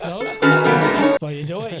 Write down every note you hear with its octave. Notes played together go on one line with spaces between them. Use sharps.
A4
D#3 C#4 F#4 G#4 A4 B4
C3 D#3 F#3 G3 A#3 B3
A#2 D3 E3 G#3 A3 D#4
D4 D#4 C#5